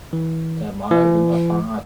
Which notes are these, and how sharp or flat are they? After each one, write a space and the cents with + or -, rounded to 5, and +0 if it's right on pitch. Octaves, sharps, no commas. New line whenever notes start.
E3 -25
E3 +45